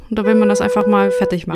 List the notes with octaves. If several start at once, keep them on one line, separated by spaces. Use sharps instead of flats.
B4